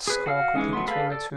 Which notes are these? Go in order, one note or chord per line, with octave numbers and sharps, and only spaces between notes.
G#4 B4
F#4 F5 E6 F6
E3 G#3 C#4 D#4
F#3 A3 B3 C6
G#4 A4 B4 F5 B5
A4 D5